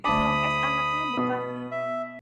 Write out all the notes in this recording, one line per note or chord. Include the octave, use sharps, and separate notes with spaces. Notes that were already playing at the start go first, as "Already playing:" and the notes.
D2 A5 B5 D6 D#6
B2 D#6
E5